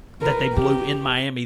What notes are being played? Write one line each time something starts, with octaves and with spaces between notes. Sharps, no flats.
A#4 B4
G4